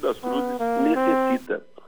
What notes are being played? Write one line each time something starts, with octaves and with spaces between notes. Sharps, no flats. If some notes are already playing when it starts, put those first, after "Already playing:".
B3
A#3
C4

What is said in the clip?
das Cruzes necessita.